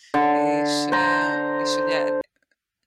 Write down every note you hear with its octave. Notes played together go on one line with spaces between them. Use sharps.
D3
C5 A#5